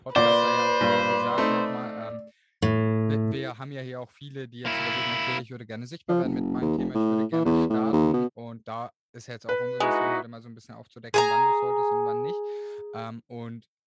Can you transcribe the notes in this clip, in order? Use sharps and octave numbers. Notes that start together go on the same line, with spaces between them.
A#2 B4 C5 D5
G2 A#2
A3 C4 D#4
A2
A#3 E4
F3
F#1
D#2
F1
A2
E3
E2
A2
D#2
B2
B4
G#3 D#4 E4 F#4
G#4 G#5 A#5